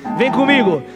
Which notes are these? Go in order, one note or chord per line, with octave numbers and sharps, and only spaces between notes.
G#3 G5 A5
A#5
E3 G5 A5
G#3 G5 A5